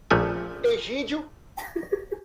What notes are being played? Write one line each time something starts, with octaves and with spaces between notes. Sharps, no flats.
A#1 A#2 F3 A3 C#4 G#5